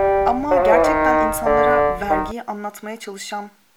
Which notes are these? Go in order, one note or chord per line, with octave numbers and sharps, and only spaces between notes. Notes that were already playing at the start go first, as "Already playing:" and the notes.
Already playing: G3
F#3
F3
F#3
E3
D#3
D3
D#3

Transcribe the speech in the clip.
Ama gerçekten insanlara vergiyi anlatmaya çalışan